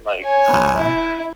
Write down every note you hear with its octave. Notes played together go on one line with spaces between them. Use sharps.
C#5 G#5
E4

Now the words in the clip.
Like, ah